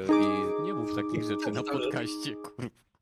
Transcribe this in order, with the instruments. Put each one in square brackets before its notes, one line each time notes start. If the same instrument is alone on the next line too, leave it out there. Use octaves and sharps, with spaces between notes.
[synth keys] D#4 G#4 D6